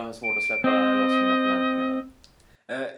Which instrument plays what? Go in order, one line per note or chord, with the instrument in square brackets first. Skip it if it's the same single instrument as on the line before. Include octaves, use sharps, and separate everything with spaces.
[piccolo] D7
[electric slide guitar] C4 [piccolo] D#5